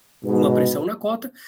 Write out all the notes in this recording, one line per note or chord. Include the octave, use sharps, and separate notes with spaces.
G#2 B2